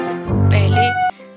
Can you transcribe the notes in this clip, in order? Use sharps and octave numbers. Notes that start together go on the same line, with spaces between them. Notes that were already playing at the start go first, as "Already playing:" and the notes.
G1
F#5